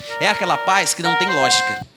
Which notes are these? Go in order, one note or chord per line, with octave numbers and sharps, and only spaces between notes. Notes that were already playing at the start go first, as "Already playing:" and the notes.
Already playing: D5
A#4
A#4 F#5
C5
F#5
C5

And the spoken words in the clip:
é aquela paz que não tem lógica,